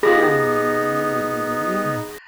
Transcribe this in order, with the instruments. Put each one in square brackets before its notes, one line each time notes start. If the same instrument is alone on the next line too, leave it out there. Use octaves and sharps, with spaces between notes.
[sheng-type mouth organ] B3 D#4 [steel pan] F4 G4 B5 [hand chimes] G#4 A#6